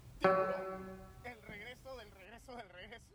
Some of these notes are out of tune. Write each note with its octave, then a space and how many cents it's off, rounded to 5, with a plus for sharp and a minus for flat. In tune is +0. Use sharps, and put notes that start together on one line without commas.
F#3 +35